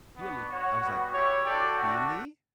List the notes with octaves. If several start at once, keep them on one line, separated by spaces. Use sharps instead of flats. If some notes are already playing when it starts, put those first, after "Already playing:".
B3 D4 F#4
F#4 C#5 F#5
G3 B3 F#4
E4 G4 C#5
D4 F#4 A4 D5 G5
A3 D4 F#4